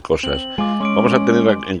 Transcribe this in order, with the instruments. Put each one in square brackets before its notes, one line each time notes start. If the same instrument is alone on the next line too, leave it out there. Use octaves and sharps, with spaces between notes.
[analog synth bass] C4 [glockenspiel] F#7
[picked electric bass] G#3 [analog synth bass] F4 [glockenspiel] G#5 D6
[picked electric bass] G#3 [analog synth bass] C#4 [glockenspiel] C6 D6 D7